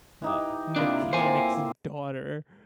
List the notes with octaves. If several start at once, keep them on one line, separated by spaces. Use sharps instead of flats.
E3 D#4 G4
C3 A#3 D4 E4 F4
A2 A#3 C4 C5 G#5